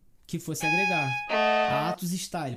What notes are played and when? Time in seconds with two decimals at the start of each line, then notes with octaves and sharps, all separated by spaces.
0.60 G#5
1.30 A3 D#5 F#5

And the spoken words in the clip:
que fosse agregar. A Atos Style.